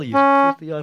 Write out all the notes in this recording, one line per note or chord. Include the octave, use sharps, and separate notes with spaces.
C#4